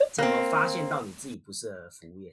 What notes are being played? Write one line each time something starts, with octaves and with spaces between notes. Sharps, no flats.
A#3 C4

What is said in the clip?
怎么发现到你自己不适合服务业？